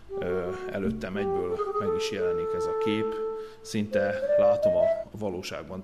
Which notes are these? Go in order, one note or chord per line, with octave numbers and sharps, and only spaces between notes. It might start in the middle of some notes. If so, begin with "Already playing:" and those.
G4
F#4
F#4
G4
A4
G#4
G4
G#4
A4
A4
C5
C#5
D5
D#5
E5